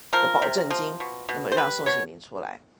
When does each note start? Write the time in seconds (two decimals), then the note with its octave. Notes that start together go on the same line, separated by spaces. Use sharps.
0.13 F3 A#4
0.42 C3
0.70 F3
1.00 B2
1.29 B2
1.52 C5
1.57 G3 B4
1.86 B2 C#5